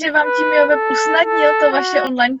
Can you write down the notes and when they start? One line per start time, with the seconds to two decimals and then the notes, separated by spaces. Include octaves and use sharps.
0.22 B4
0.72 A4
1.22 A4
1.72 F#4